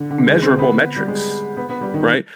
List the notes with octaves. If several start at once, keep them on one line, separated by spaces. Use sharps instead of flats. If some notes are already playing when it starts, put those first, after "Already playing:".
Already playing: D3
D3
G#3
C4
B3
G3
G#3
B3
B3
G3
D#3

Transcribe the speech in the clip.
measurable metrics, right?